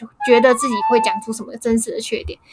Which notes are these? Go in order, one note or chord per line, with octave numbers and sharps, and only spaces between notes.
G#5
A5
C#6
D6
B5
A5